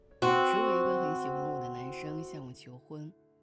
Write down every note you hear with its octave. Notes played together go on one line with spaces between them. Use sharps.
C4 F#4